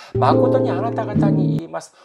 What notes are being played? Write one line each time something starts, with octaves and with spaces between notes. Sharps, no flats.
A#2 A3 G4
C4 D4 E4 G#4 A4 C5
D#3 A3 A#3 C#4 D#4